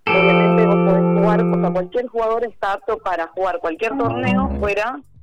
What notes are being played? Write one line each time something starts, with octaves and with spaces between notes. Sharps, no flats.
F3 G4 A4
C#4
A#2
G3
C#2